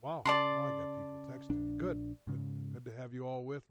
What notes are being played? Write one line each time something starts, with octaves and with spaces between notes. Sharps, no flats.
C#3 D5 A5 C6
A#1 D4
G#2 C#3